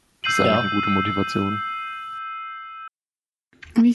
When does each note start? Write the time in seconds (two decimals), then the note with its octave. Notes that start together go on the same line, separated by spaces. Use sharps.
0.24 E6 G6 C7 D#7 F#7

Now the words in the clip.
Das ist eigentlich Ja. eine gute Motivation. Wie